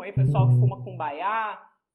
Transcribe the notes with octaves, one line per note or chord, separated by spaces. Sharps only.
C3
D3
B2